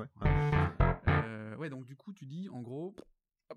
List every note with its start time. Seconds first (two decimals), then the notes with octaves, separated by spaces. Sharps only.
0.25 F1 D3
0.52 F2 D3
0.79 F1
1.07 F2 D3